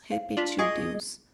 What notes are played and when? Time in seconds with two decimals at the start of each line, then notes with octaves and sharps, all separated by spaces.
0.11 F5
0.37 D4 F4 B6 F#7
0.59 F4 G#4 D#5 C#6 D6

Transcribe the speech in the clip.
repetiu Deus,